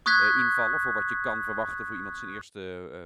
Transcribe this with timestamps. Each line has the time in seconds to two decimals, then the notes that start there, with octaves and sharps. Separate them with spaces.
0.06 C#6 D#6 F#6 G#6 B6